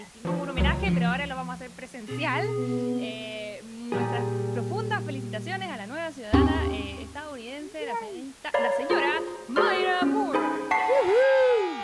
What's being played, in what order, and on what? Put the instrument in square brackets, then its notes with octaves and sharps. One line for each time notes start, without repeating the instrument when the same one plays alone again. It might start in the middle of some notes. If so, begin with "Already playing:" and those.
[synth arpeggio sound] E3 F3
C#2 F#3
[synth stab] F3
[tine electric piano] B2 C4 [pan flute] G#4
[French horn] B3
[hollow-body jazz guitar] A#2 G3 G#4
[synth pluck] D#2 G#2 C4 C#4 G4 C#6
[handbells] C#5 D5 F5 A#5 B5
F4 G#4 C5 A#5
F#4 G#4 C5 D5 C6 F6
C#4
D#4 G#4 C5 G#5 B5
F#5 A5 C#6 B6 C7